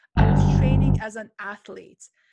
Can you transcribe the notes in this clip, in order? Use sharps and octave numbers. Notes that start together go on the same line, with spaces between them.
G1 F#2